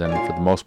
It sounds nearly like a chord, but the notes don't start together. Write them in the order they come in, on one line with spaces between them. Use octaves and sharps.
D5 C#5 G#5 F4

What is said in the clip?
and for the most